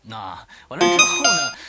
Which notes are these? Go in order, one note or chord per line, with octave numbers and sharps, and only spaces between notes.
F3
D#6
F5